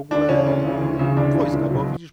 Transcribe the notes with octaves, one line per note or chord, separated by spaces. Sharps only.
D2 D4
C#3 E3 C#4
D2
C#3 E3
D2
C#3 E3
D2 D4
C#3 E3
C#2
B2 F#3